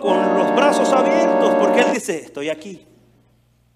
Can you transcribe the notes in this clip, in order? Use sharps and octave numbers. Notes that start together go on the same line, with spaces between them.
F#3 G3 A#3 D4 D#4 C#5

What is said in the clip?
con los brazos abiertos, porque Él dice, estoy aquí